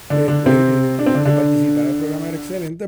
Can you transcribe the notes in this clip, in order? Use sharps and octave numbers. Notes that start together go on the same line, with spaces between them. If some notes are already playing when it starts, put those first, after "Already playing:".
D3 D4
D3 D4
C3 C4
D4
C4
D3 D4
D3 D4